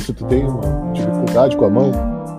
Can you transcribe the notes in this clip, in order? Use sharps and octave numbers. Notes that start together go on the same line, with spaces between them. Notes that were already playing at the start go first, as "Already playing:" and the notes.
A#2 C4
C3
D3 D4
F3
D4
D4
G3
A#3
E3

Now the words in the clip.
se tu tem uma dificuldade com a mão?